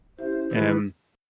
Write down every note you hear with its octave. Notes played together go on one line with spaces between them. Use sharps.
C#4 E4 G4 C5 E5
D#3 E3 G3 A3 E4 B4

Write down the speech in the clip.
ehm,